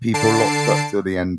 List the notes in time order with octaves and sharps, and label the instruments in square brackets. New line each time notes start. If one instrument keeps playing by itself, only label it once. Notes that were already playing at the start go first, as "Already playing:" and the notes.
[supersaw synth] D3 A5 C7 D7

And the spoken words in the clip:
people locked up till the end